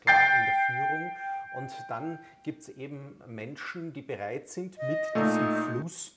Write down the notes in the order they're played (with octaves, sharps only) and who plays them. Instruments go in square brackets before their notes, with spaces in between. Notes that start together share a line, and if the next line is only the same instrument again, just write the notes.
[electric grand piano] G5 G6 A6 C7
[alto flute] D#5
[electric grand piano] A#2 A3 [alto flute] D#4